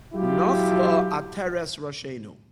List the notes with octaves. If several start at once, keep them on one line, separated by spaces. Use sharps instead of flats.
F#3 E4 F4 G4